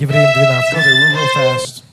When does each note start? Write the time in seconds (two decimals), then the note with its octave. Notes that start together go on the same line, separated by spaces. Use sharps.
0.11 E5
0.78 A6
1.14 C5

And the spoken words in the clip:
Евреям Go 12. there real, real fast.